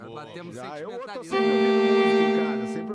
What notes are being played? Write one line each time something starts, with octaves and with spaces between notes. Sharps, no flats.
A3 A#3 G4